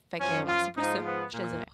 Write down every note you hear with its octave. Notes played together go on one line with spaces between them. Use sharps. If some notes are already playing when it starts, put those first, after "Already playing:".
F#2 F3 C#4
F4
G#2 F3 D#4
B3
A#2